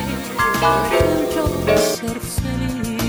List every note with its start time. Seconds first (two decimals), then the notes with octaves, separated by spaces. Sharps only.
0.38 C6 D6 F6 G#6 C7
0.62 A#4 E5 G#5 B5 D6 F#6
0.91 F4 F#4 G#4 B4 C5 E5
1.67 D#4 G#4 A4 C#5 D#5 E5